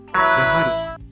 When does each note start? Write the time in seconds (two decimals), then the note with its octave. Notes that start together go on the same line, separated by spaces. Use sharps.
0.14 A1 F#3 E4 B4